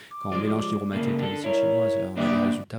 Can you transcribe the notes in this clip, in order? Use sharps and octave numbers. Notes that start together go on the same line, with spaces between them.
D6
F3 G#3 D5
C#3 A3 A#3 A#4
D4 G4 A4
E4 A#4 C#5
D#3 A#3 B3 D4 G4 D5 E5